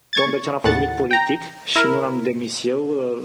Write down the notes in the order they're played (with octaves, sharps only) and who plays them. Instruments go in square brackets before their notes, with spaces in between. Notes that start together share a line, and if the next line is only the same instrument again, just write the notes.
[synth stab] C#6 G#6 A6
D#2 A2 F#5 A6
G5 A#5
E4 A#4